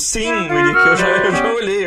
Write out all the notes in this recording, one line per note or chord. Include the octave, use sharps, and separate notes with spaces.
E4
F4
F#4 A#4 F#5 C#6 E6 F6
A2 F#4 G4 B4 C5 D5
G3 B3 C#4 G4 C#5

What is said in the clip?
Sim, Willi, que eu já, eu já olhei.